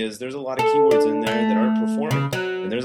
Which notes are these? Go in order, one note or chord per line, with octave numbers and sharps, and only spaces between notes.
A4
D4
A3
C#3
F#3